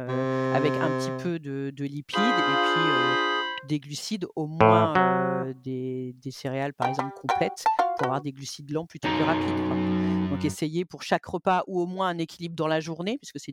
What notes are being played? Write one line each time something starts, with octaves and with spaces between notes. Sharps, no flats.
C3
D4 F4 G#4 C5 B5
A2
F#3
C#3 G5
G3
G3 F#4 G5
A5
F4 F#4 F5
F#4 B4
F#2 F#3 D#4 A#5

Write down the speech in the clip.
avec un petit peu de, de lipides et puis des glucides, au moins des, céréales par exemple complètes, pour avoir des glucides lents plutôt que rapides. Quoi. Donc essayer pour chaque repas, ou au moins un équilibre dans la journée, puisque c'est